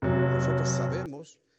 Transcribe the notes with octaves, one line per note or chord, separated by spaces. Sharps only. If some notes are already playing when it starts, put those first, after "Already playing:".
F1 F#3